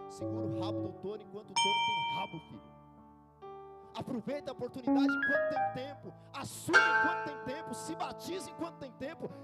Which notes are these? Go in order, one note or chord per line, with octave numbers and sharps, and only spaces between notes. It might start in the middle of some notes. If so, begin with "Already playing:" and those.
G#2 E4 C#5
A#5 D7 G7
C#4
F6
G#6
D#5
G5
A3 F6 G6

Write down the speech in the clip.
Segura o rabo do touro enquanto o touro tem rabo, filho. Aproveita a oportunidade enquanto tem tempo. Assume enquanto tem tempo. Se batiza enquanto tem tempo.